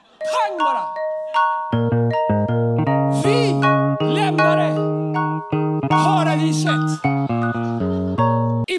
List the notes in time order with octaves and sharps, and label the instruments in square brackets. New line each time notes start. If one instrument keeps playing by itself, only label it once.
[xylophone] D#5
A#5 C#6 F#6
D#5
A#5 C#6 F#6
[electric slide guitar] A#2 [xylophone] A#4
[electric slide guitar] A#2
[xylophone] D#5 A#5
[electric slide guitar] G#2
[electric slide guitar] A#2 [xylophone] A#4
[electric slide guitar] D#3
[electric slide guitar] C#3 [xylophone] D#5 A#5
[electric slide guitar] C#3 [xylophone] G#4
[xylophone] D#5 G#5 C#6 F#6
[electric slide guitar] D#3 [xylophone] G#4
[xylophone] D#5 G#5 C#6 F#6
G#4
F#5 A#5 C#6 F#6
[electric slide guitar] D#3 [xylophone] G#4
[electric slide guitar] C#3
[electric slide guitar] D#3 [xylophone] F#5 A#5 C#6 F#6
[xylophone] F#5
D#6 F#6
[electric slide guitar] C#3 [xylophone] F#5
[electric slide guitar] A#2
[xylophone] D#6 F#6
[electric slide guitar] A#2
[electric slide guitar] F#2 [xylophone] G#4
[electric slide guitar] A#2 [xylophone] C#5 A#5 C#6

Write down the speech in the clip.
Pang bara. Vi lämnade paradiset i